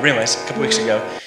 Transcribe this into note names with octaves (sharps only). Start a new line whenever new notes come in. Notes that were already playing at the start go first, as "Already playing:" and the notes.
Already playing: F#2 C#3 E3 B3 D#4
A3